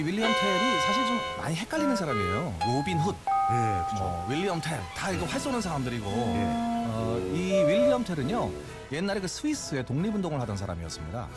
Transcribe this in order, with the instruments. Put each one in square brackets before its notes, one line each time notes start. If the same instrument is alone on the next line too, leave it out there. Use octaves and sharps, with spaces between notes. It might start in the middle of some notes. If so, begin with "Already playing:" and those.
[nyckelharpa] C5 F#5
[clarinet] G3
G#4
[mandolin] G#5
[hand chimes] G5 D#6
[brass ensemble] A#3
F#2
D5
D2